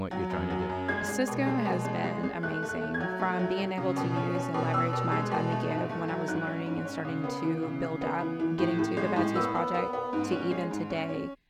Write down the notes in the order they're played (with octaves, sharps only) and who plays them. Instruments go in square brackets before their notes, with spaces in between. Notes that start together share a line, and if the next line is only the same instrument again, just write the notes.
[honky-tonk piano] F#3
F#2
F#3
F#2
G#3 G#6
G#3
B2
G#3
B2
G#3
G#3
G#3
A3 F#6
A3
F#6
A3
G#6
F#3
A3
F#3
F#3
C#3
B2
C#4
C#4
B2
B2 E6
B2
G#3
B2
A3
G#2
A3
F#3
G#2 F#6
C#4
G#2
C#4
C#3
B3
E3
C#3
C#3
B3
E3
E3
A2
A2
G#3
A2
B3 E6
B3
B3
B3
G#2
C#4
G#3
G#2
C#4
C#4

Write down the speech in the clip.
what you're trying to do. Cisco has been amazing from being able to use and leverage my time to give when I was learning and starting to build up, getting to the Batiste project to even today.